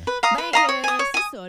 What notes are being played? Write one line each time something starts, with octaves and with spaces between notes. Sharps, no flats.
B4
F5 A#5 D#6
B4
F5 A#5 D#6
C#5
G#5 D#6
C#5
G#5 D#6